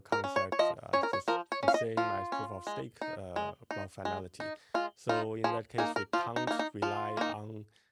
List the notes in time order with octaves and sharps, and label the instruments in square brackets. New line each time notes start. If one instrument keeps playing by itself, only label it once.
[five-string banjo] A#4
C#4
C#5
C#5
F3 D#5
C#4 C#5
A#4
C#5
F3 A#4
C#5
C#4
F5
D#5
F3 F4
C#4
G#3
D#4
G#3
D#4
G#3
D#4
G#3 F4
D#4 F4
F3 G#4
A#3 D#4 G#4
A#4
F3 F4
D#4
D#4
A#3
D#4
F3 F4
A#3 D#4